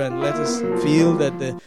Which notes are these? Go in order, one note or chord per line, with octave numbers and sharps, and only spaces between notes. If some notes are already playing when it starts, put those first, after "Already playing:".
Already playing: G4
F4
E4
A#3
B3
A#3
F#3
F3
F#3
G#3
G3
F#3
F3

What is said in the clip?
and let us feel that the,